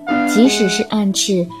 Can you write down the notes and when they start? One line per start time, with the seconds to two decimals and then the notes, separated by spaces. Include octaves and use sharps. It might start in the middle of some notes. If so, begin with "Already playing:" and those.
0.08 B3 D4 F5
0.44 G#3 F#5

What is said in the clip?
即使是暗翅